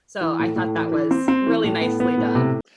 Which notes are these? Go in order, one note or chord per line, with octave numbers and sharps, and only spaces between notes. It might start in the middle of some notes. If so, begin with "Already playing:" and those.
E3
A2
A2
E3
E3
C4
C4
E3
A2
B3
B3
A2
C3